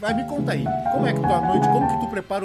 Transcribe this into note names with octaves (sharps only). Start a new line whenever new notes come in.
D#2 F5 G5
C#3 E3 G#3
D#2 E5 F#5
F5 G5
C#3 E3 G#3
D#2 F#5 G#5
F#5 G#5
C#3 E3 G#3
F#5 G#5
D#2 G5 A5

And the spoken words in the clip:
mas me conta aí, como é que tua noite, como que tu prepara